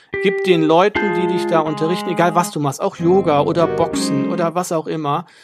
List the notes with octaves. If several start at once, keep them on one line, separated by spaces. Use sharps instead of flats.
G4
G#3 F4 G#4 A5 G6
G#3
G1 C4 G#4 D#5
C3 D#3 D#4 F#4 G4
F#3 G#3 C#4 D#4 G#4 C5 D#5 G5